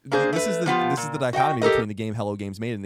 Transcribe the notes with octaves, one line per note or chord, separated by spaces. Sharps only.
A#3 D4 G#4 C5
A3 B4
F3 B3 F4 G4
A#2
F#4 D#5 F#5 G5
G4 A4 A#4 D#5